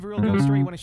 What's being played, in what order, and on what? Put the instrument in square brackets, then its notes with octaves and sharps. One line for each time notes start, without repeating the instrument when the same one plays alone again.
[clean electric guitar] G#2
A3
G2
G3
C#3